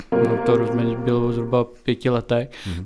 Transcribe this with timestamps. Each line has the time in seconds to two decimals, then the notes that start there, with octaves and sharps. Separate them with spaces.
0.12 C3 F#3 G3 A#3 F4